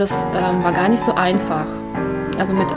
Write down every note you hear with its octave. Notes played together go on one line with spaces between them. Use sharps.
E2 C#3 F#3 A#3 A5 B5
G#5 A#5
A5
D2 D3 F#3 G#5 A#5
A5 B5
A2 E3 A3 C#4
F2 C3 D#3 G3
B5
C#3 F3 A#3 D4 A#5 C6